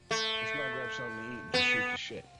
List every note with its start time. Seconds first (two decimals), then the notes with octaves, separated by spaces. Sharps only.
0.11 A3
1.54 B3